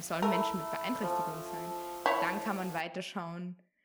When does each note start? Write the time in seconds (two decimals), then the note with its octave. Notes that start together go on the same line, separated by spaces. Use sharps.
0.22 A3 E4 A#4
1.02 F3 C#4
2.06 E4 C#5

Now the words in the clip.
sollen Menschen mit Beeinträchtigung sein, dann kann man weiterschauen,